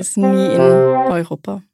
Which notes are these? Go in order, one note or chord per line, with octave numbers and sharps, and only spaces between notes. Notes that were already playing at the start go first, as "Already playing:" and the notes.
C4
C3